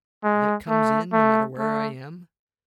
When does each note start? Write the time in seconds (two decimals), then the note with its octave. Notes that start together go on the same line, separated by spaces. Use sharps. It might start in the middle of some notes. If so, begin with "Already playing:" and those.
0.24 G#3
0.68 A3
1.13 A3
1.58 A3